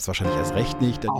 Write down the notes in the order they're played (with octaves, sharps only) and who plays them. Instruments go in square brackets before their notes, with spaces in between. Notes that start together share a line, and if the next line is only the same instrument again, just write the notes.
[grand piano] D#2 D3 F3 C5